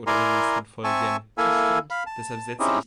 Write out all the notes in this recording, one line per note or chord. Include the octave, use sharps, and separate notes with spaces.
E4 A#4 D5 G#5 A#5 C6
C4 E5 G#5 A5 C#6
A#3 E4 A4 E5 F5 G#5
F5 B5
A5
C4 C#4 D#4 E4 G4 G#4